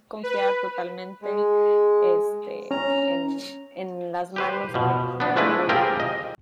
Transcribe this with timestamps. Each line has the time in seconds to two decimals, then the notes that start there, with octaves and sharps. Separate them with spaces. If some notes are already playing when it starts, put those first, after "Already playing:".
0.23 B4
1.22 G#3
2.71 C#4 A#5
4.36 G4 B4 C5
4.74 B2 F3
5.20 B3 D4
5.36 F3 G#3 A3 D4 E4 B4
5.69 C4 F4 G4 G#4 A#4
6.00 D#5